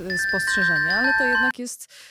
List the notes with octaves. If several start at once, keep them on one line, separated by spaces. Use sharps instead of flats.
A6
G6
A6
C6 G6 A#6
G6 A#6
G6 A6
A6
A5 G6
C6 G6